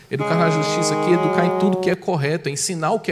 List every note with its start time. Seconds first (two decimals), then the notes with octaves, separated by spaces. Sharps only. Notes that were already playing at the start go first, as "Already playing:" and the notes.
0.20 C#3 G#3
0.67 D#3
1.12 F#3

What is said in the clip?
Educar na justiça aqui é educar em tudo que é correto, é ensinar o que